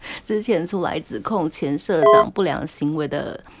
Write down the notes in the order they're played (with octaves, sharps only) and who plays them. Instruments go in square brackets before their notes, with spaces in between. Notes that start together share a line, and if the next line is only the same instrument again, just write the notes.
[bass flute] G#4 [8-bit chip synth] E5 C6